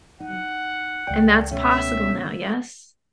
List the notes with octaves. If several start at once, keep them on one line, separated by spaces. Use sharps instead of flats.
D#4 F#5
C#2 D5 G5
B2 A3 C#4 E5